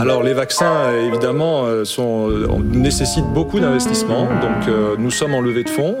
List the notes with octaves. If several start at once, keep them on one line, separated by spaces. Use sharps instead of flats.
G#4 A4 C5 D#5
C5 C#5 D#5 F5 A5 C6
F#4 G4 A#4
D#3 C#4 F4
F#1 C2
F5
D5 A5
D#2 D#3 C#4 G#4
B3
A3
B2
A#1
G#3
A#6
G#6
C#7
D#4